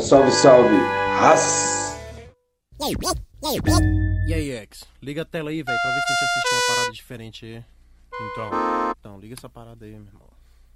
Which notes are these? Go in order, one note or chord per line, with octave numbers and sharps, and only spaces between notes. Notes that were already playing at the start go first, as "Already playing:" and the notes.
D4 B4 G#5
G#1 F#2 D#4 A6
F5
F5
B4
B4 C6
A#3 C4 D#4 F4 A4